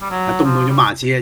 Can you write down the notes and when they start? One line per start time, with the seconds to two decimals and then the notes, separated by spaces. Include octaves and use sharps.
0.02 G3
0.11 F#3
0.45 F3
0.69 G3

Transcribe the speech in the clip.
还动不动就骂街。